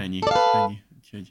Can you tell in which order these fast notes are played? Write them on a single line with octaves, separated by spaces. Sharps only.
A4 D5 F5 B4